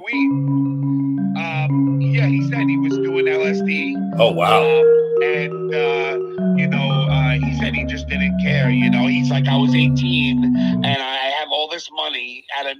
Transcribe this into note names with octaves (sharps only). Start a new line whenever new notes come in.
C#4
C#3
C#4
C#3
C#4
C#4
G3
G3
C#3
C#4
C#3
C#3
C#4
E3
C#4
C#4
G4
G4
G4
G3
G3
C#4
G3
E3
E3
A#4
A#4
A#4
A#4
F#4
E3
F#4
A#4
F#4
F#4
F#4
F#3
D3
A#3
D3
D2
D2
A#3
A#3
D2
D2
F#3
F#3
C#3
B3
G3
B3
C#3
C#3
B3
C#3
D2
B3
B3
B3
F#3
B2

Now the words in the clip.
Weed. Um yeah, he said he was doing LSD. Oh wow. Um, and uh, you know, uh, he said he just didn't care. You know, he's like, I was 18 and I have all this money out of